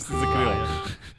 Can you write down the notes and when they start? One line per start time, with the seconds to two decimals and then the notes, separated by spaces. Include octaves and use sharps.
0.12 D#2 G4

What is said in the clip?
se za krilo.